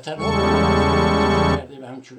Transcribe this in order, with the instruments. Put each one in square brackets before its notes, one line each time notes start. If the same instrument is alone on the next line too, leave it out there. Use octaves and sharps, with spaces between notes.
[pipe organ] E2 C#3 G3 G#3 A4 C#6